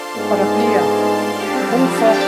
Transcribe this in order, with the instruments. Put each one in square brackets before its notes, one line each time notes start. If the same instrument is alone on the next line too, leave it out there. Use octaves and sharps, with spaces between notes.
[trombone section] G#2 G#3 A3 B3 D#4